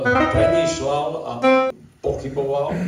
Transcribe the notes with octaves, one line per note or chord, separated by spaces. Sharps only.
B3
C4
D#4
E4
C4